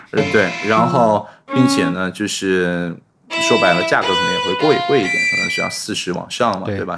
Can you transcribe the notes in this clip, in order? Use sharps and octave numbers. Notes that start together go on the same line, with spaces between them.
C#3 A3 E4 F4
F3 E6
C#4
E4 E5
B4 F#6
F4
B6 D7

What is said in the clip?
嗯，对。然后，并且呢，就是说白了，价格可能也会贵贵一点，可能是要四十往上嘛，对吧？